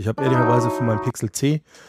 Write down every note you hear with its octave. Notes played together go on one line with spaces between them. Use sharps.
D4
E4
D#4
F#3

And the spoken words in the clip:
Ich habe ehrlicherweise für mein Pixel C